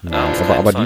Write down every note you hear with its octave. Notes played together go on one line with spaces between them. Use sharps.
E3 F3 D4